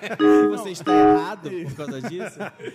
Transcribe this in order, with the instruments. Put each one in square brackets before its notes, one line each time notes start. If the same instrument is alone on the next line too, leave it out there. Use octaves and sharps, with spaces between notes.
[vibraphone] D#4 G#4 F#5
D#4 G#4 F#5